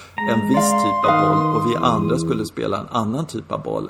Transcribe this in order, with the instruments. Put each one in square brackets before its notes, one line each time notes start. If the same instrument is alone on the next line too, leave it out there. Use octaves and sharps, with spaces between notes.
[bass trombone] G#3 [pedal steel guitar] A#5
[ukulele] D5 F5 [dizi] C6
[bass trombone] D#3 [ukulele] B4 D#5 F5 [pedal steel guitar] D#6
[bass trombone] E2